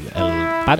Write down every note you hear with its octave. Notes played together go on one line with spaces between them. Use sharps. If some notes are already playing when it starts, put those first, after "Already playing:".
E4